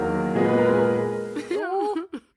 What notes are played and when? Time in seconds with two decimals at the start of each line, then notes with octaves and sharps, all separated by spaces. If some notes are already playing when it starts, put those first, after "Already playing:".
Already playing: E2 D#3 F#3 A#3 A#4
0.34 A#2 G#3 B3 G#4
0.49 B4
0.58 A#4
0.68 G#4
0.79 A#4